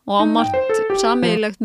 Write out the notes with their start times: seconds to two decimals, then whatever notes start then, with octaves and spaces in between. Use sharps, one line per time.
0.19 D#4
0.39 G5
0.54 C5
0.69 A4
0.90 G4
1.22 F3